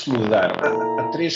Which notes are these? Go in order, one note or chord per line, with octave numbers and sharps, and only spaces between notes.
F1
A#2 E4 A4 A#5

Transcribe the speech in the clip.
que mudaram. Há, há três